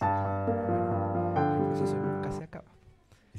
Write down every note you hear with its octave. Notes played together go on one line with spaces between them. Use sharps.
G2 A5
G2
A#3
F3
G2
F3
D3 G5
G3
G3
G3